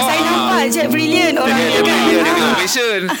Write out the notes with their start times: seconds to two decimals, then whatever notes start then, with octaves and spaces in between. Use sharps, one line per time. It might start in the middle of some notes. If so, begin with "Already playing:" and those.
Already playing: A#2
0.19 E4
0.50 A#3
0.82 B2
1.12 E4
1.44 A#2
1.74 G#4
2.05 E4
2.36 A#3